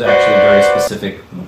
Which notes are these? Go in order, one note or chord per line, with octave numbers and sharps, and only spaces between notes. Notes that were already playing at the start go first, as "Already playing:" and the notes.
F#4 B4 C5 D5